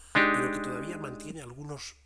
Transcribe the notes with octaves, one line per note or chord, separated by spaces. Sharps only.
G#3 D4 D#4 G4